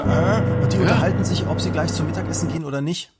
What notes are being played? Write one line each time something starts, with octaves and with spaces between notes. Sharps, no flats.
E1 G2 B2 E3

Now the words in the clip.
und, äh, und die unterhalten sich, ob sie gleich zum Mittagessen gehen oder nicht.